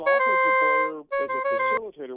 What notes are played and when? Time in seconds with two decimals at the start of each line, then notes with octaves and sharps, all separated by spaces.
0.06 C#5
0.20 C5
1.12 C#5
1.29 C5
1.44 C#5
1.59 C5